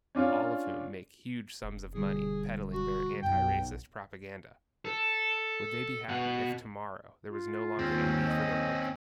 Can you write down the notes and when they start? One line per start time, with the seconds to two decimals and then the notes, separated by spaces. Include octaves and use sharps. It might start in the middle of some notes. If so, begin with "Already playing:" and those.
0.15 C#4 D4 F4 C#5
1.63 F1
1.94 B2 D3 G3 G#4
2.73 E1 F#4
3.23 B1 F#2 G5
4.85 A4
6.09 B2 F#5
7.29 F4
7.79 D#2 C4 C#4
8.24 D#5